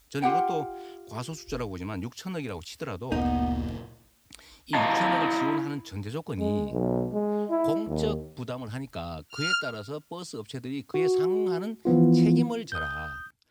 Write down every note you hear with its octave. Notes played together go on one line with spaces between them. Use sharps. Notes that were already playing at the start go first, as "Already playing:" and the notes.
F4 G4 F#5 G5
F#1 D2 A#2 A#3 B3 D#4
E4 D#5 F5 A5 A#5
G#3
B1
G#3
E4
D#2
F6
F#4
E3 F3 B3 F4
D#6 G6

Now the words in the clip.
저는 이것도 과소 숫자라고 보지만 6천억이라고 치더라도 이 6천억을 지원하는 전제 조건이 공적 부담을 하니까 그에 따라서 버스 업체들이 그에 상응하는 책임을 져라.